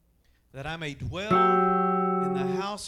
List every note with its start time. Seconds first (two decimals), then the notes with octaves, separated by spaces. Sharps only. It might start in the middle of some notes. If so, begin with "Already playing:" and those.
1.31 F#3 F#4 G4 E6